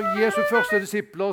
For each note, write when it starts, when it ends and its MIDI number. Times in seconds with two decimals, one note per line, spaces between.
0.03 0.16 76
0.16 0.30 67
0.34 0.47 74
0.54 0.64 71
0.69 0.77 75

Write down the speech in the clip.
Jesu første disipler